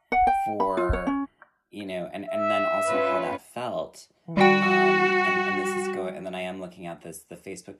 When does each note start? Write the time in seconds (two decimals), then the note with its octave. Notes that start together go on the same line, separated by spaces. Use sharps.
0.12 F#5
0.27 G5
0.60 B5
0.77 F4
0.93 C#5
1.07 C#4
2.28 E5
2.86 C#4 F4 B4
4.37 G3 F#4 G5